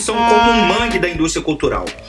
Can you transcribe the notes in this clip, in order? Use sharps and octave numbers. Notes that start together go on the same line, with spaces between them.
A#3 A#4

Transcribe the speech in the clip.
são como um mangue da indústria cultural.